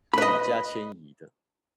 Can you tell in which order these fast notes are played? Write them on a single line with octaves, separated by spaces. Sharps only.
B5 B4 D#5